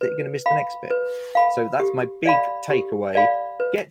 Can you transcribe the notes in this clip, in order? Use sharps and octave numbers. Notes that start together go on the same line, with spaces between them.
B4
F5 B5
B4
F5 B5
G4
D5 F5 B5
G4
D5 F5 B5
B4